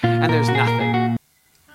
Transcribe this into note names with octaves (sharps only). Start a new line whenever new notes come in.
A#2 F4
A#2 A#4
F#4
A#2 G#4
A#4
A#2 G#4
F#4